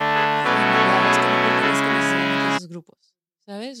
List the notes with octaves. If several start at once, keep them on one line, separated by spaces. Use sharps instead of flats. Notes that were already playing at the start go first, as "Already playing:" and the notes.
Already playing: D3 A3 D4
G#4 B4
B2 F#3 A3 C#4 E4 B4 D5
A4 C#5
G#4 B4
C#3 G#3 C#4 E4 F#4 A4
F#4
G#4